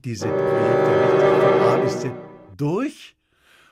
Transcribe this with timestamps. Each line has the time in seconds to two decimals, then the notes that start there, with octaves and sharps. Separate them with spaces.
0.21 B2 D3 D#3 F#3 G3